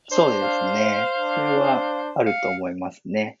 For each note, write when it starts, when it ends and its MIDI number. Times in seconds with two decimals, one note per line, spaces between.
0.12 0.78 62
0.12 2.15 72
0.41 2.01 77
1.16 2.13 62
2.26 2.55 77
2.26 2.55 97